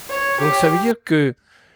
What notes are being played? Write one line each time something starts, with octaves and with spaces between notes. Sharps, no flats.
C#5
G4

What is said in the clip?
Donc ça veut dire que